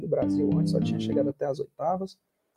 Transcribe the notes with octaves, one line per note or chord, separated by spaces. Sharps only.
G2 D4
E3
A2 A#3
D4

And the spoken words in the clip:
do Brasil, antes só tinha chegado até as oitavas,